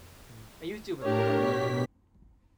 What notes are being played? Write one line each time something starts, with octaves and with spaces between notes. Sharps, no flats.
A2 D4 G4 A#4 C#5
B2 B6